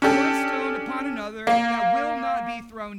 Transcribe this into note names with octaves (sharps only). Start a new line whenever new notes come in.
C#4 D4 G4 A4
A#3